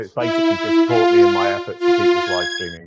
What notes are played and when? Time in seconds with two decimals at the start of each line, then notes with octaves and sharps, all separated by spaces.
0.19 E4
0.86 F4
1.79 F4
2.23 G#6